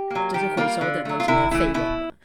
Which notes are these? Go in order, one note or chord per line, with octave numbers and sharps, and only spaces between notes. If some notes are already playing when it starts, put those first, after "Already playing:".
Already playing: G4
F#3 A#3
D#3 G4
G3 A#3 F4
D3
F#3 A3
F4
C3 E4
E3 A3 E4
B2 E4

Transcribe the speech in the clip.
就是回收的那些费用嘛。